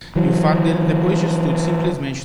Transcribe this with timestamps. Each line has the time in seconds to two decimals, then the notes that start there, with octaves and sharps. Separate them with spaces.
0.16 E3 F#3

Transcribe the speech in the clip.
E o fato dele, depois disso tudo, simplesmente